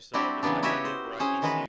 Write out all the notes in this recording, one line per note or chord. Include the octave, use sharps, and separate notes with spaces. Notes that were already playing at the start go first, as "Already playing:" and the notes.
G3 C4 D4 E4 F#4 G4
C#3 E3 F#3 B3 D4
E4 F#4 G4 C#5 D#5 E5
C5
C#4 G#4 C5
D#3 E3 G#3 F#4 B4